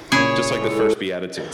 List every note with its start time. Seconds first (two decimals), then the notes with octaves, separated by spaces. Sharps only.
0.12 A#2 C#3 E4 G#4 C#5 G#5
0.60 A2 G#3 A4